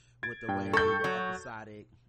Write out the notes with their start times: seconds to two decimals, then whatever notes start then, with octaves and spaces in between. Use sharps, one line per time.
0.23 G#6 A6 D7
0.48 G2 G5
0.73 A4 C#6 G6
1.04 F#3 F#4